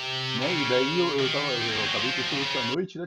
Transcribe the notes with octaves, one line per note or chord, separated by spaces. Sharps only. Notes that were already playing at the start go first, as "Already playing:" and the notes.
Already playing: C3
C#3
D#3
C4
A#3
G#3
F#3
F3
A#2
C3
C#3